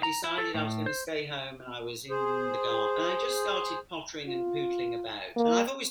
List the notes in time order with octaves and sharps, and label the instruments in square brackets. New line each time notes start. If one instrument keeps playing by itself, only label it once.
[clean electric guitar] A#5
E4
A4
A2
C5
[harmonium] G#4 C5
[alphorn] F4
A#3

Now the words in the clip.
decided I was going to stay home and I was in the garden. And I just started pottering and pootling about. And I've always